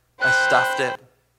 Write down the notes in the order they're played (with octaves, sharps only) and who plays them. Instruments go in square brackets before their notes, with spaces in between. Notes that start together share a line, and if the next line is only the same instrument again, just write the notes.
[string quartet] C5 G5 B5 [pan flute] F#6